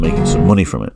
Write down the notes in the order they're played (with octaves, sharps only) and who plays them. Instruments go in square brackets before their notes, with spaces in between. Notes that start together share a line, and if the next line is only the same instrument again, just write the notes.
[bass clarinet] C#3 [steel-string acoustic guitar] F3 G#3
[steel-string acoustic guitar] F#3 A#3
D#3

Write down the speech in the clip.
making some money from it.